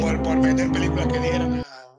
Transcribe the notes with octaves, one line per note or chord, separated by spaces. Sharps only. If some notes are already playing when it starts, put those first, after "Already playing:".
Already playing: C#2 C3
C4
D#2 C#3
B3